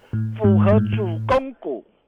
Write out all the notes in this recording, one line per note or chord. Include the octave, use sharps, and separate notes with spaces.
A2
G#2
G#2
A2
A2